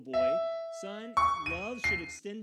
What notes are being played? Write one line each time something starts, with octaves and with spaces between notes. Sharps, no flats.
E5
C#6
D#7
C7